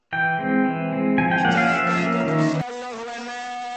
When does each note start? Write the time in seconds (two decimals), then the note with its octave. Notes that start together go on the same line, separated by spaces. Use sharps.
0.13 E3 G5
0.39 G#3 C4
0.65 E3
0.92 G#3 C4
1.18 F3 G#5
1.31 G5
1.45 A#3 C#4 F#5
1.57 F5
1.71 F3 E5
1.97 A#3 C#4
2.24 D#3